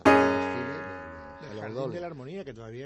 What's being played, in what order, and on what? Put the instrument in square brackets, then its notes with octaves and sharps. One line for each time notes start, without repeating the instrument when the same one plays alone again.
[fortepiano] F#2 C#4 G#4 D#5